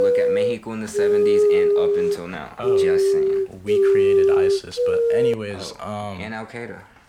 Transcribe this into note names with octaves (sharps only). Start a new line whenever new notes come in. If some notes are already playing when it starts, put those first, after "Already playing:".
Already playing: B4
G#4
G4
G#4
G4
B4
A#4